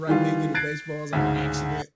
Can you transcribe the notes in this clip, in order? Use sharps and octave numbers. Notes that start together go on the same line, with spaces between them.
D#3 E3 G3 F4
F#6 G#6 A6 C7 D7
D2 G#2 C#3